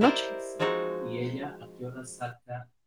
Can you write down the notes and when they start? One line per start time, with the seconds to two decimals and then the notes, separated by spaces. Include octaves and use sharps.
0.01 E4 G4 A#4 C5 D5 D#5
0.59 F3 G#3 C4 D#4 F#4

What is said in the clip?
noche. ¿Y ella a qué hora saca?